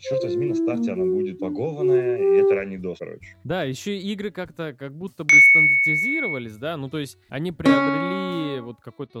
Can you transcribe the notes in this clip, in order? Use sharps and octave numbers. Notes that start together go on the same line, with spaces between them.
C5
F4
E4
A#3
F#4
D4
F#4
F#4
G4
C#7
C#4